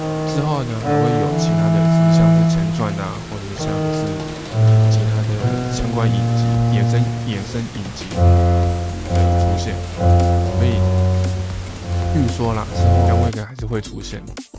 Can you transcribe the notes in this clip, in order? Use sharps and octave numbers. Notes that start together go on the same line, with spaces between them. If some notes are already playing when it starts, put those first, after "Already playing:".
Already playing: D#3
D3
E3
D#3
A2
B2
A#2
F2
F2
F2
F#2
F2
F2